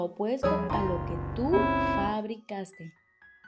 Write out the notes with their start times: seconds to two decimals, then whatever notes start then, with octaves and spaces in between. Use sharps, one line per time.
0.43 D#2 F3 G3 G#4 C#5 D5 B5 E6
0.70 F#1 C#2 D#3 F4 A#5 C6
1.53 C4 C#4 E4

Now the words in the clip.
opuesto a lo que tú fabricaste.